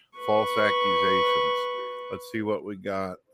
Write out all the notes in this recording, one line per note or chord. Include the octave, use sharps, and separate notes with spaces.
B4 C#6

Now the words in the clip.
false accusations. Let's see what we got.